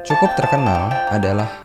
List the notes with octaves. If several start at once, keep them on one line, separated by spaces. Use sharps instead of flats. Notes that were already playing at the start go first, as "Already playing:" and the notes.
Already playing: F3
A#3 A5
C3 G5
F3 A5
A#3 A5
G5
D3
F3 G5
A#3
D3
G3